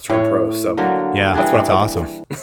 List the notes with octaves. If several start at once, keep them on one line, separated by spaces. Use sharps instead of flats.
A2 C#5
D3 F#3 A#3
E3 G3 D4 G#4